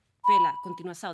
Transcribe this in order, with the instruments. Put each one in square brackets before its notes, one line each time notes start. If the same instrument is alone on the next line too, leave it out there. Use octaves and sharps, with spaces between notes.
[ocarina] B5